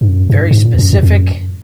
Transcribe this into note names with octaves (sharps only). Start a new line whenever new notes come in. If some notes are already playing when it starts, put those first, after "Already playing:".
G2
F#2
G2
G#2
A#2
F2
F#2
F2
F2
F#2